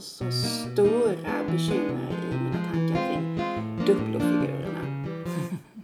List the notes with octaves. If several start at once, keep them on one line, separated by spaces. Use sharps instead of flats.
B2
G3 A#3 D#4
B2
G3 A#3 D#4
E3
G#3 B3 D4
E3
G#3 B3 D4
C3
F3 G#3
C3
F3 G#3
E3
G#3 C4 F4
E3
G#3 C4 F4
A2
F3 A#3 D4
A2
F3 A#3 D4
C#3
E3 G3
C#3
E3 G3
F3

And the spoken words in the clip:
så stora bekymmer i mina tankar kring Duplo-figurerna.